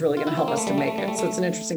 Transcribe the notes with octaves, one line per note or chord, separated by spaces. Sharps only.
F4
E4
C4
A#3
A3
G3
A3
A3
G3
A3
A3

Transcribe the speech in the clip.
really going to help us to make it. So it's an interesting